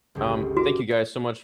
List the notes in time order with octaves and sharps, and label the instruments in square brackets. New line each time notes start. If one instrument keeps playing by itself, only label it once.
[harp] G1 C#2 G4
[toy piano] F#4 [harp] A#4 D6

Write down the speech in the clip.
Um, thank you guys so much.